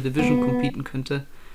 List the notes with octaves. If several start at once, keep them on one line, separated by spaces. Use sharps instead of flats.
B3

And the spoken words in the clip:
Division competen könnte,